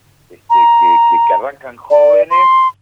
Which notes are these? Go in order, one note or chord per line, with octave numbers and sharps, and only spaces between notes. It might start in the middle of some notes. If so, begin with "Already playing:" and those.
A#5
D5
C6